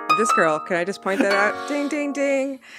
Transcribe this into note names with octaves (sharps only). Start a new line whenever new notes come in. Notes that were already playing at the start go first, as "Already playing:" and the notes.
Already playing: A#3 D#4 G#4
D#6
E6
A#3 C#4 F#4 F#6